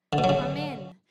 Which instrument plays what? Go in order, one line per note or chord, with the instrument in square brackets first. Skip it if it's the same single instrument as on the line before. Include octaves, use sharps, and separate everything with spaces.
[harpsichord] D3
B2
F#3
C#3